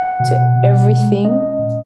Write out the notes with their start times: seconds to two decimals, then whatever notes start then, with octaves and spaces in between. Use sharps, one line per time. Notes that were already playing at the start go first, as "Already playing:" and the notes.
Already playing: F#5
0.20 B2
0.55 B2
0.89 G#3
1.24 C#4 D#5
1.59 A#2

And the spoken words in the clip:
to everything